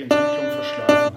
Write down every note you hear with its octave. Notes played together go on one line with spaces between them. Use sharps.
D4
D4